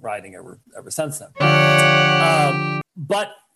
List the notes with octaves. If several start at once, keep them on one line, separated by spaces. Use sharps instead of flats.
D3 F3 G4 C#5 F#5